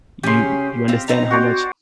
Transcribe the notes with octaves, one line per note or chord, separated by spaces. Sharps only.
C#3 C#4 G4 C6
C4 F4
C4 D#4 A#5
F#4 C5 D5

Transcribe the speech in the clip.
you you understand how much